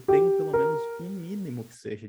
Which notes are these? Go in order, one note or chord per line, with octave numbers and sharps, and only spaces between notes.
G4
A#4